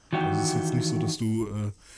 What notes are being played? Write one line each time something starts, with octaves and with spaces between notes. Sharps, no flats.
D#3 E3 F#4 G4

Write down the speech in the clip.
Also es ist jetzt nicht so, dass du äh,